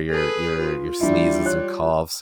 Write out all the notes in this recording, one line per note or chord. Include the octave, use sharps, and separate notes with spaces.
G#4 A4 B4
F4
E3 G3 D4 E4
C#5 F#6